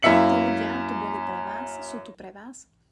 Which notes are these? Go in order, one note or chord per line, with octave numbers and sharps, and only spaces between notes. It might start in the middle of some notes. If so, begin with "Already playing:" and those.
F#2 A#3 E4 E5 C#7 F#7